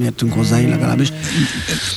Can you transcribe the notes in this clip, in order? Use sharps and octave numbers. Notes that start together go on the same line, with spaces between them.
D#3